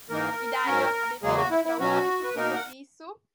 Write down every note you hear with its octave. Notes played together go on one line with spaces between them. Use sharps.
G#2 E3 A#3 D#4 A#4
G#2 F#3 C#4
E2 C#3 F#3 G#3 A#3 G#4
F#4
E4
E4
B2 F#3 C#4 F#4
B4
B2 A#3 D#4 A#4
F#5